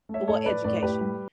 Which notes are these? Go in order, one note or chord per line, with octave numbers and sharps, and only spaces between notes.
A3
C#5 E5
A2 A4 C#5
A3 B4 D5
A2 B4 D5
A2 G4 B4
G3